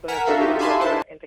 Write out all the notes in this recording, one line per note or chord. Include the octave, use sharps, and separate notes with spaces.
A#4 F#5 G#5 A#5 B6 E7
D4 F#4 A4 E5 F5
D#4 F4 G4
E5 F5 G#5 A5 B5 C6
D4 E4 A4 C5 A5